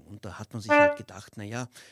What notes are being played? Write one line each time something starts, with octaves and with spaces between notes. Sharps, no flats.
D4